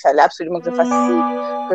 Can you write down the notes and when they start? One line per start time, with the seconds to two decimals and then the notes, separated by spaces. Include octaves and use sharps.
0.61 B3
0.91 D5 G#5 D6